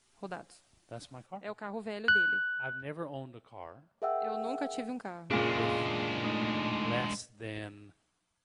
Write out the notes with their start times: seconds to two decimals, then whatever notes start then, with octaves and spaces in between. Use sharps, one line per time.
2.08 F#6
4.02 G#4 A#4 E5 F#5 G5 E6
5.31 F#1 A#2 G#3 D4 G#4 F5 G#5
6.24 A3 D#4